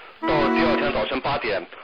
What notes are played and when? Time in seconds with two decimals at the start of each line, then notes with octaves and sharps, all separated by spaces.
0.23 A#3 E4 F#4